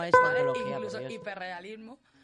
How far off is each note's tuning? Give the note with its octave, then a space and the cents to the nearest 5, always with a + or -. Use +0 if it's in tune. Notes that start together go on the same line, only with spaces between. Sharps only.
B4 +30